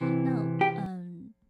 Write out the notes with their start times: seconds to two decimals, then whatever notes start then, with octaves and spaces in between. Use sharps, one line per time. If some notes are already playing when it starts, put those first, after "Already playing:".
Already playing: C3 E3
0.61 G4